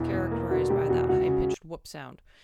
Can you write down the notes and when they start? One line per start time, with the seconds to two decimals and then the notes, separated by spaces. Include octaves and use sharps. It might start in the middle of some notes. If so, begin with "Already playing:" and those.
Already playing: E1 E2 E4
0.12 E2
0.31 A#3
0.51 D3 F#4
0.70 E1 G4
0.89 E2 F#4
1.09 C#2 F#4
1.28 C#3